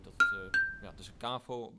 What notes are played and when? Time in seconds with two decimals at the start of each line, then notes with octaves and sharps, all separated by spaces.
0.20 F6
0.54 G6